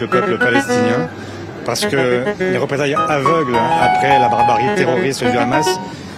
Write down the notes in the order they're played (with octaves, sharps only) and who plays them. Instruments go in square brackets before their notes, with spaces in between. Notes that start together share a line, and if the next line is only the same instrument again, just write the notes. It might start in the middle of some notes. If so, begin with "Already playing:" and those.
[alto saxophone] F#3 [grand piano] E6
[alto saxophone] G#3
F#3
[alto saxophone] B3 [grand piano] F#6
[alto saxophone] C#4
B3
G#3
E3
F#3
G#3
F#3
[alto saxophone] E3 [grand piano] D#6
[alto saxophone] F#3 [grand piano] C#6
[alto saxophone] E3 [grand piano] A#5
[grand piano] G#5
F#5
G#5
G#5
[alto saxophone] G#3
F#3
E3
F#3
[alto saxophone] B3 [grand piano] F#5
[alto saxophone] C#4
[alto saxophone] D#4 [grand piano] A#5
[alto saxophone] F#4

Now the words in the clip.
le peuple palestinien parce que les représailles aveugles après la barbarie terroriste du Hamas